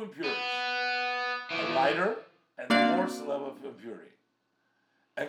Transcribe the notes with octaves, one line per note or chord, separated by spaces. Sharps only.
B3
E3 F3
A#3 C4 D4 F#4 D5 F5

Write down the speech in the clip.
impurities, a lighter and a more severe level of impurity, and